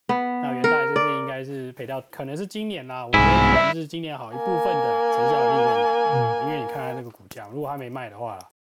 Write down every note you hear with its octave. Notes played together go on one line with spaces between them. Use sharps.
B3
A#4
D5
C2 G#2 B2 E4 G#5
G2 E5
A#3 G#5